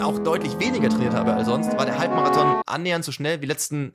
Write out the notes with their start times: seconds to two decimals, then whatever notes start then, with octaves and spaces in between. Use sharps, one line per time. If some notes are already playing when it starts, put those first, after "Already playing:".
Already playing: E3 G#3
0.14 E2
0.37 F3
0.58 G2
0.79 F3 A3
1.02 F2
1.23 B3
1.45 D#3
1.66 G#3 B3
1.89 C#3
2.10 F#4
2.32 A3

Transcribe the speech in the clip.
auch deutlich weniger trainiert habe als sonst, war der Halbmarathon annähernd so schnell wie letzten